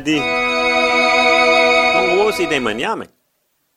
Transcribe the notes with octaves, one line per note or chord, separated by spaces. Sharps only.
B3 E4 E5 F#5 D#6 C#7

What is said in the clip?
di. Longo wo si de maniame.